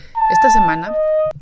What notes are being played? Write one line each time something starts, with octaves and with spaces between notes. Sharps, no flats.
A5
D#5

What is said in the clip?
Esta semana